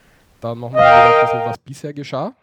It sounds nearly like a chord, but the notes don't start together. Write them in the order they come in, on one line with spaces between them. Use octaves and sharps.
D#5 F5 G5 A#4